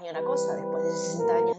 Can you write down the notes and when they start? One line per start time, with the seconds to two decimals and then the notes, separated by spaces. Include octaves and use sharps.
0.13 E3 G3 C4 B4
0.66 B4
1.17 A2 F#3 A#3 A#4